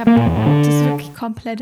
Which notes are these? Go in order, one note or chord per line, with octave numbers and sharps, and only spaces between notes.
A#3
A#2
E2
A2
D3